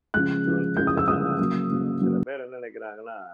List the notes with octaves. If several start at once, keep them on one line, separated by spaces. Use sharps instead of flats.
C#3 F3 G#3 F#6
C#3 F3 G#3
C#3 F3 G#3 G6
D#6
E6
C#3 F3 G#3 D#6
C#3 F#3 A#3
C#3 F#3 A#3
C#3 F#3 A#3